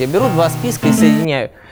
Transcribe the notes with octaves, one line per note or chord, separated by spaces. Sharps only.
B2 D#3
C3 A3
A3 E4 D#5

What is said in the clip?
Я беру два списка и соединяю.